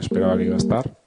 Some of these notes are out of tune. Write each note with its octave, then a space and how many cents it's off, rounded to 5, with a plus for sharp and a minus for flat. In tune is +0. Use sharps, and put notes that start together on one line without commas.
G3 +0 A#3 +0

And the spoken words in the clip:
esperaba que iba a estar